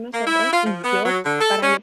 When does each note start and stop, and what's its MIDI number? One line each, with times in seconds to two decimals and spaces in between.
0.14 0.26 58
0.27 0.51 64
0.52 0.62 65
0.66 0.79 53
0.84 1.00 59
1.06 1.18 54
1.25 1.37 50
1.41 1.57 69
1.63 1.75 61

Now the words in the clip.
nosotros y yo para yo